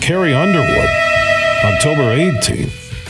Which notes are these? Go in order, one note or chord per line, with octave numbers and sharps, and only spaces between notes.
D#5 E5